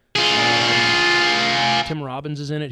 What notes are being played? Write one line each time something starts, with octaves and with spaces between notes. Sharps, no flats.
F4 G#4